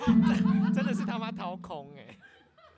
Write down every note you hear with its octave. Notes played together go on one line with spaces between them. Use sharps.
F3 G3 A3 A#3